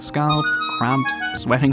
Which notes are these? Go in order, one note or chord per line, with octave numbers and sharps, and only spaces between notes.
D#6
F#6
D#6
C#6
G#5
F#5